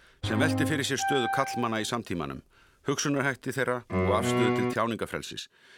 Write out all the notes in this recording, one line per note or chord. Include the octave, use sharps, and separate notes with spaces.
G#2 C4
G5
F#2
B2